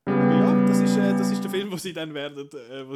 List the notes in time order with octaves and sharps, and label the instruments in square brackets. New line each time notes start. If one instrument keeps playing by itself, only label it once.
[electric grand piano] C#3 G3 B3